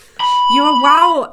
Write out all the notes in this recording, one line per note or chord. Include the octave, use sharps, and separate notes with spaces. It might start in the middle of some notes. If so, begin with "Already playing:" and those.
B5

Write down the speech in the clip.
Ja, wow.